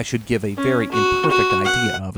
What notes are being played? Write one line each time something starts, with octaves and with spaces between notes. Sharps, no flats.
C#4
F#4
F#4
F#5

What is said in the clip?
should give a very imperfect idea of